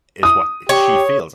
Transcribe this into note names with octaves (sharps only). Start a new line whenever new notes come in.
D#6
G4 C#5